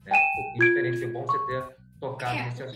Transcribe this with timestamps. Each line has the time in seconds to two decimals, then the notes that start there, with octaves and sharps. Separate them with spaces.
0.11 G5 G#5 D#7 E7
0.59 F4 G#6 D7
1.29 C#6